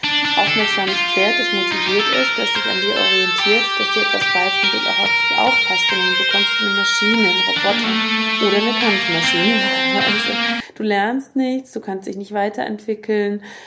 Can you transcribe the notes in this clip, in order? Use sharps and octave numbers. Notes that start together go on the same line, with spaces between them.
D4
D4
A4
G4
F4
D#4
G4
A4
A#4
C5
A4
G4
G4
A#4
A#4
A#4
C5
A#4
A#4
D4
A#3
A3
A#3
C4
C4
A#3